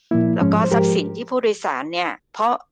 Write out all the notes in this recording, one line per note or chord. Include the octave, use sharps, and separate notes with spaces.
A#2 F3 A#3 E4
G#2 F3 G#3 C#4
C5
G#2 F3 G#3 G4 A#4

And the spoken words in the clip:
แล้วก็ทรัพย์สินที่ผู้โดยสารเนี่ย เพราะ